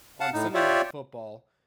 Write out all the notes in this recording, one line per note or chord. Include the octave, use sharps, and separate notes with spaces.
F5 F#5 A5
A2 D#4
F4 G4 C#5 D5 E5